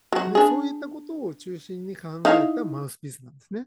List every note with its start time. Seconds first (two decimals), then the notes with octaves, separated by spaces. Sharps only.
0.12 F#3 F#4
0.35 D4 G#4
2.25 D#4 E4 F5